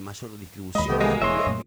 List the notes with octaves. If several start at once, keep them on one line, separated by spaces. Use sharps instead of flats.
D#2 G#3 D#5 B5
C2 D#3 E3 A3 B3 G4
G#3 A#3 D#5 G#5
E1 C#5 D#5 E5 C6
F#2 A#2 A3